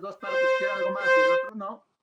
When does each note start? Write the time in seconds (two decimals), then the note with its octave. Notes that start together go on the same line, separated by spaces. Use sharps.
0.26 C5
1.00 C5